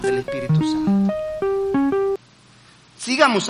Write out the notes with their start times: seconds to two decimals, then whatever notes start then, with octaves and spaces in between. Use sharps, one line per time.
0.04 G4
0.28 C#5
0.49 D#3
0.61 D#4
0.87 G3
1.09 D#5
1.42 G4
1.74 C#4
1.92 G4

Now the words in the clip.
del Espíritu Santo. Sigamos